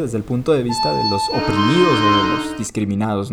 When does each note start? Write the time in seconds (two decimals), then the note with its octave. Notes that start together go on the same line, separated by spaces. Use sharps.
0.69 A5
1.33 D3 D#4
1.56 C6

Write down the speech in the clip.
desde el punto de vista de los oprimidos o de los discriminados,